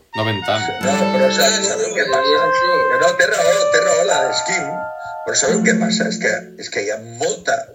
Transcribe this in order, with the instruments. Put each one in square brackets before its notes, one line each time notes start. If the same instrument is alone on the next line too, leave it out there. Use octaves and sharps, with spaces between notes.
[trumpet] A#5
F#5
[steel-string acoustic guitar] G3 E4 [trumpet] A4
[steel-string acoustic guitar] B4
[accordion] C5
D5
[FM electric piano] D#5 F5 F#5 A5 F6
F3 F#3 A3 F4 F#4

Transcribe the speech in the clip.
No ven tant. No, però sa- Ah, no, sabeu no, què passa? Que no, té raó, té raó la d'Esquim, però sabeu què passa? És que, és que hi ha molta,